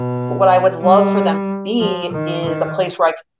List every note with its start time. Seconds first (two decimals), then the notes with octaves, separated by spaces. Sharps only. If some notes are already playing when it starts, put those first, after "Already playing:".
Already playing: B2
0.82 G3
1.80 F3
2.12 D#3
2.45 D#3